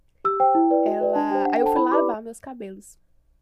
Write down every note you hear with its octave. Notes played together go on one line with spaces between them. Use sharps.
G4 E6
C5 G5
E4
B4 D5
F#4
B4 D5
D4 A5
G4 C5 G5
D4 F#5
G5
A4 C5 A5
E4 B5
G4 B4 D5 D6